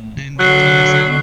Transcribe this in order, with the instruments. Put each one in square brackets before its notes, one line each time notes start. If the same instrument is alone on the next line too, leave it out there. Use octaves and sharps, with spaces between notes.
[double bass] D3 [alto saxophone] F#3 [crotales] F#6 C7